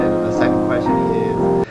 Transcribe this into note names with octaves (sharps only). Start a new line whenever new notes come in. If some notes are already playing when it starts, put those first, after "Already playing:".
Already playing: G#2 F3 C4 D#4
G#2 F3 C4 D#4
F2 C3 G3 A#3 A#5
F2 C3 G3 A#3